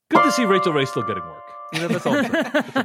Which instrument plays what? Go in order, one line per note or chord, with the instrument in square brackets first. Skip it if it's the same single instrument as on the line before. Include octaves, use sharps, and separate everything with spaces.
[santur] D5 F5 C6 D6